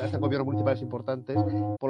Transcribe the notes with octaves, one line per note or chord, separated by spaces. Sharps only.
G#2
G2
G#2
G#2
G#2
G2
G#2